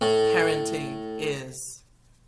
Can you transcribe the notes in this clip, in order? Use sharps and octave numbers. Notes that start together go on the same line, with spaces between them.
A2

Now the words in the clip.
parenting is.